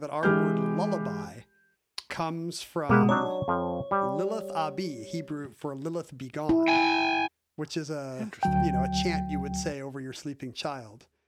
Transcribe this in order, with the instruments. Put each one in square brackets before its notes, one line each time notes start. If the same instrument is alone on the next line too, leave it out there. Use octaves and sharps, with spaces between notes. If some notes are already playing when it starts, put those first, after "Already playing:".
[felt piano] E3 G#3 G4 F6 G6
[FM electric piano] B2 G#3 [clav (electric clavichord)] A#3 B4
[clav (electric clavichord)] F#3 D4 D#4 [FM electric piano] C#5
[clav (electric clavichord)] F2 F3
G3
[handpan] E4
[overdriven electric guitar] G5 G#5
[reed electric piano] D2 F#3 G5